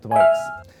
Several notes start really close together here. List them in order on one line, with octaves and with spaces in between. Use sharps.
G#5 E5 F6